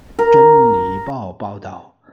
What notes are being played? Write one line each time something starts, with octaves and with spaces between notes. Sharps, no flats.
A#4